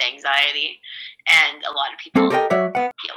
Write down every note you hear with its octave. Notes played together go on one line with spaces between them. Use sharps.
G3 A#3 C4 A4
G4 A4 A#4 C5 D#5 G5
F#3 F#4 C#5 D5 E5
B3 F#5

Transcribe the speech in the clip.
anxiety, and a lot of people deal